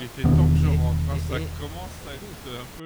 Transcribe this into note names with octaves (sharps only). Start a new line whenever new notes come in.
E1 D#3 B3 D4